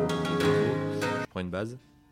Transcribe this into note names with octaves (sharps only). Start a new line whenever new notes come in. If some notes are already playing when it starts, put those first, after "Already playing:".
Already playing: E2 C#3 F#3 D#4
C#4
C#4
G#2 D#3 G#3 C#4
B2 F#3 D#4